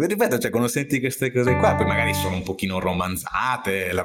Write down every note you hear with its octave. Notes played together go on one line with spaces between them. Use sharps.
F2 C#3 F#3 D4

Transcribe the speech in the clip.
E ripeto, cioè, quando senti queste cose qua, poi magari sono un pochino romanzate, la